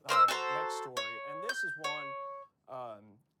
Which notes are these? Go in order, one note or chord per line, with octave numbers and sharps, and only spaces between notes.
A#4 C5 D#6 E6
F#4 A4 C5 A#5
C#5
G6
C#5